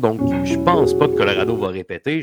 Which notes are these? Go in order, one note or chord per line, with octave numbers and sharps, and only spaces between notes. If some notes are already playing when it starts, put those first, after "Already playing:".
E2 B2 F#3 C#4
E4
G#4
F#4
G#4
F#4